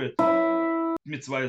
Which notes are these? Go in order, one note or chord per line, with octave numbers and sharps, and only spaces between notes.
E4